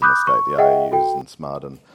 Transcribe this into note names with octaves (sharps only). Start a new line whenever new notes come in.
B5 D6 D#6 F#6 G6
C#6
G#4 D#5 E5 F#5 G5
F#4 A4 G5